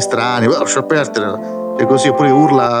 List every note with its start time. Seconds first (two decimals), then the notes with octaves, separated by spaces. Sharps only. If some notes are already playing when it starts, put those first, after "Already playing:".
Already playing: B2 G3
0.22 D4
0.61 B2
1.00 A3
1.38 F3
1.76 C4
2.14 G4